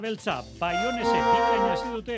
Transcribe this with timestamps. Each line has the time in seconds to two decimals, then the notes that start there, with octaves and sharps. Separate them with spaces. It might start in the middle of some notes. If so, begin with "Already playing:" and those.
0.71 F5
1.03 A#3 C4 A#4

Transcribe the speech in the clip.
Beltza, Baionese bikaina hasi dute